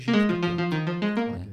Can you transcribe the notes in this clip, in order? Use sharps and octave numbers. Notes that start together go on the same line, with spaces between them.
A#3
G#3
F3
F3
F3
D#3
F3
G#3
A#3